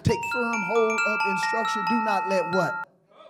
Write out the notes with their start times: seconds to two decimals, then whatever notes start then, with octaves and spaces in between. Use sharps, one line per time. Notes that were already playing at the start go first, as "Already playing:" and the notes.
0.09 A#5
0.23 E7
0.31 F6
0.53 A5 D7
0.75 D6
0.90 D7
0.98 F6 E7
1.20 A5
1.43 A5 A#6
1.65 E6
1.87 A5
2.08 A5
2.31 A5
2.53 F6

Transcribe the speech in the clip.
Take firm hold of instruction. Do not let what?